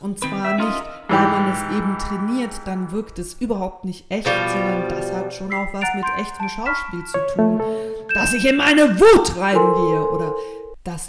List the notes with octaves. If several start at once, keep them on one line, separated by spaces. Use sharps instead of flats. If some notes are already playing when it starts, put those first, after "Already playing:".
D#3 C4 B4
E5
C#4 D#4 F4 G#4 A#4 D#5
G#2 E3 G4
B2 F3 G3
E6 B6 C7
F#5 A#5 F#6 A6 D7 F7
C6 G6 D7
A5 D7
A5 B5 C#6 F6 B6 E7
C#5
A3
A4
G6 E7
E4 A4 A#4 C5 G#5 C6